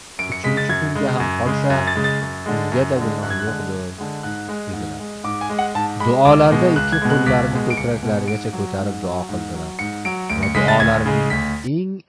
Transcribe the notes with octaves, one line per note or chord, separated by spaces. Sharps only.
F#2 D7
C#7
C#3 G#3 B6
A6
F#2 G#6
C#3 G#3
F#2
C#3 G#3
F#2
A6
C#3 G#3
A6
F#2
D3 G#3
F#2
D3 G#3
F#2 F#6
G#6
F#6
D3 G#3
F#2
D3 G#3
G#2 F#6
G#3
G#2
G#3
G#2 D6
G#5
G#3
F#5
G#2 A5
G#3 B5
C#2 D6
B2 G#3
C#2 F#6
G#6
B2 G#3
F#6
C#2 B6
B2 G#3
D7
C#2 C#7
B2 G#3
G#2 D7
F#3
G#2
F#3
G#2
F#3
G#2 C#7
F#3 D7
D2 D7
C#7
C#3 G#3 B6
A6
D2 G#6
C#3 G#3
D2 B6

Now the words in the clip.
uchinchi kunga ham qolsa ungada gunoh yo'qdir dedilar. Duolarda ikki qo'llarini ko'kraklarigacha ko'tarib duo qildilar. Va duolarining eng